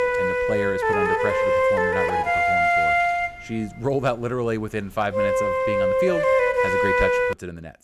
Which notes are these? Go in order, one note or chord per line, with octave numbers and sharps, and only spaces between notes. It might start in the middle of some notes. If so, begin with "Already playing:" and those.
Already playing: B4
A4
G#4
A4
B4
C5
A4
B4
G#5
F5
C5
D5
C5
B4
B4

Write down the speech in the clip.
and the player is put under pressure to perform they're not ready to perform for. She's rolled out literally within five minutes of being on the field, has a great touch, puts it in the net.